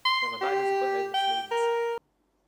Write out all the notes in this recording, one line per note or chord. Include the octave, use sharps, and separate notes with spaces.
C6
G4
G5
A#4